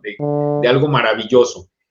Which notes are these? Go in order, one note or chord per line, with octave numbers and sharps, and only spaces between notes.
D3